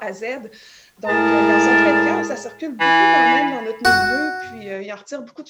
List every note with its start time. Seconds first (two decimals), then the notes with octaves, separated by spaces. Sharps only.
1.07 A2 G#3 G#4 A#4 A5
2.80 E3
3.85 F#4